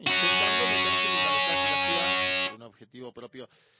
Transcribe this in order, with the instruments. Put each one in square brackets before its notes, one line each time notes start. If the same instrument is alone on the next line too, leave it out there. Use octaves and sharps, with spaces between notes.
[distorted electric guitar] C#4 F#4